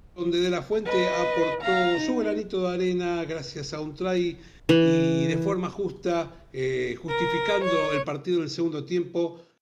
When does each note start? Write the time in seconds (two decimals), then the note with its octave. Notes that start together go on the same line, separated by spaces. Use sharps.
0.86 B4 D#5
1.62 F5 A#5
1.99 D#4
4.69 E3
7.09 A#4
7.63 C#5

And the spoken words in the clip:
donde De La Fuente aportó su granito de arena gracias a un try y de forma justa, eh, justificando el partido en el segundo tiempo,